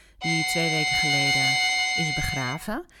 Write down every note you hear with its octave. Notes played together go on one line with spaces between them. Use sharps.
F#5 C7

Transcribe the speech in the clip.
die twee weken geleden is begraven.